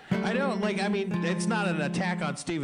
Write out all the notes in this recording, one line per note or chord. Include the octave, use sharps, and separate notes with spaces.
F#3 G3 A3
F3 G#3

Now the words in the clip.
I don't like. I mean, it's not an attack on Steve.